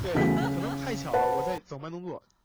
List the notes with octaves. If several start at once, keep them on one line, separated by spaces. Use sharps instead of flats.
E2 C#3 F#3 A3 B6
C#3
B4 C5 F#5 A5